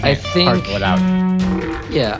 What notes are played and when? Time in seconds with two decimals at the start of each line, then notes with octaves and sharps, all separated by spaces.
0.25 D5
0.85 F#3